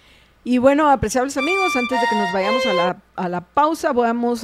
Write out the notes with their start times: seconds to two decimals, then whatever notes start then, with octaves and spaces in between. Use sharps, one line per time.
1.39 D6
1.93 F5 A#5
2.43 C5 C6